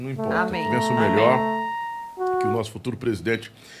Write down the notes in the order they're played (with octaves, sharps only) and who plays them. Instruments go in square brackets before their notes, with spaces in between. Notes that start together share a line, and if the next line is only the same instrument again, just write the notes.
[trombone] A3
[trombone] A3 [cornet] A#5
[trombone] F#4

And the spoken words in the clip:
Não importa. Amém. Que vença o Amém. melhor. Que o nosso futuro presidente